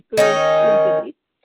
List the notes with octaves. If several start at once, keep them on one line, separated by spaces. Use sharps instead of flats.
D#3 C#4 D#4